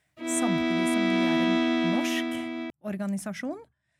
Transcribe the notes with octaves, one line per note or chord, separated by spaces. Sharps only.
B3 E4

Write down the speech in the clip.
samtidig som vi er en norsk organisasjon.